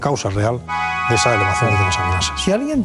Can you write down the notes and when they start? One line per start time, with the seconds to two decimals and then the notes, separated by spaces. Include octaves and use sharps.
0.69 F#5 G#5 B5 C#6 D#6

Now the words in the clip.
causa real de esa elevación de transaminasas. Si alguien